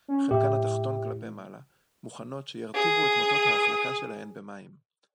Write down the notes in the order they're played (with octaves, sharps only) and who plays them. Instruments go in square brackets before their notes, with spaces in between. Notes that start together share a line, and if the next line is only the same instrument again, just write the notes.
[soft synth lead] C#4
[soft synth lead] A2 [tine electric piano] G4 E5
[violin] G#4 D#6